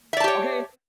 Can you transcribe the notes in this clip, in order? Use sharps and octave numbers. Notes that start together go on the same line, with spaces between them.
G4 C#5 D5 E5 A5